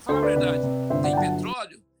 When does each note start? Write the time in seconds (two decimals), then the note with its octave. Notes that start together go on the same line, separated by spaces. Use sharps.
0.09 D2 A4 C5
0.22 B4 D5
0.36 C3 B4 D5
0.63 C3
0.90 G1 C5 E5
1.04 D5 F#5
1.13 G5
1.17 F#3 F#5 A5